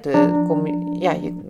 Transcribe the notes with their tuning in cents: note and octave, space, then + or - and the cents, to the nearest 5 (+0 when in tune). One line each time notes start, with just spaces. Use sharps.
F3 +0 D4 +0 A#5 -30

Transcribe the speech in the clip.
De, kom, ja, je,